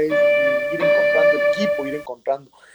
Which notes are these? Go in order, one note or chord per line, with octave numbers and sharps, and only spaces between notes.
D5
D5